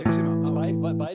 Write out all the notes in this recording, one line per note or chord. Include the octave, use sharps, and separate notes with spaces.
A2 E3